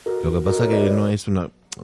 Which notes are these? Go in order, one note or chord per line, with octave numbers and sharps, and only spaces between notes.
F#4 A#4
F#4 A#4
A#4 C#5
B4 D5
B4 D5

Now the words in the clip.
Lo que pasa que no es una...